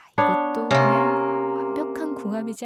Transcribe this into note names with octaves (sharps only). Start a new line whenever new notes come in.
B3 D4 C#5
C3 A#3 C#4